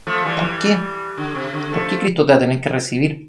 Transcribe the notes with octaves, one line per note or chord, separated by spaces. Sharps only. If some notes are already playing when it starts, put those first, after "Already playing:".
F3 A3
E3 G3
D3
C3
D3
F3 A3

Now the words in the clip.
¿por qué? ¿Por qué Cristo te va a tener que recibir?